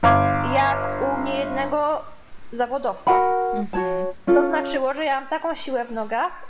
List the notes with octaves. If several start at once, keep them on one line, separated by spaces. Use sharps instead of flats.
G1 F5 D6 G#6
F#4 A#4 F#5 B5
F#4 C#5 A5
C#4 F4 A4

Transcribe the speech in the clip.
jak u niejednego zawodowca. Mhm. To znaczyło, że ja mam taką siłę w nogach,